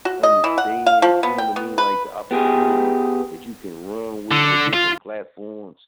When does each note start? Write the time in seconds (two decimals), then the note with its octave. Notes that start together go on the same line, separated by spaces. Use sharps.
0.05 F#4
0.23 D#5
0.44 E3
0.58 F#5
0.86 F5
1.02 F3
1.23 B3
1.38 G5
1.56 B3
1.78 B4
2.31 B3 G4 G#4
4.32 D3
4.74 F4